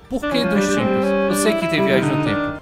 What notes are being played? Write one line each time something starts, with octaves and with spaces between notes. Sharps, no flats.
D4
E3 C#4
F3
G3 D4
G3
G#3 C4
G3
C#4
D4
E4
E4
G3 E4
G3
D#3
D3 D#4
D3
D#3 D4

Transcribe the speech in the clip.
Por que dois champions? Eu sei que tem viagem no tempo.